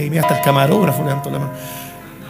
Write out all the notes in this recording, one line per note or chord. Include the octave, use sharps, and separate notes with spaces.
D#5 F5 B5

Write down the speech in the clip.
mira, hasta el camarógrafo levantó la mano.